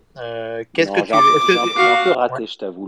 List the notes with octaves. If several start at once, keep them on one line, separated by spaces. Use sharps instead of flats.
D6
F#4 F5